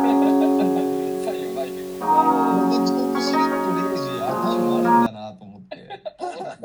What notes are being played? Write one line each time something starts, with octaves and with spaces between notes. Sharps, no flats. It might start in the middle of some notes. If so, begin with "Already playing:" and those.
Already playing: F#2 C#3 F#3
C#3 F#3 A#3 D#4
D#4
C#4
D#4
C#4 C#5
C#5
D#4 D#5
C#4 C#5
A#2 F3 G#3
A#3 A#4